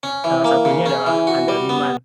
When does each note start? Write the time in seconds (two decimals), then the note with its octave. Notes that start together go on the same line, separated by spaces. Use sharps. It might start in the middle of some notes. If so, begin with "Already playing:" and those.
0.03 C#4
0.24 E3
0.45 A#3
0.65 C#3
0.86 C#4
1.07 E3
1.27 F#4
1.48 G3
1.69 B3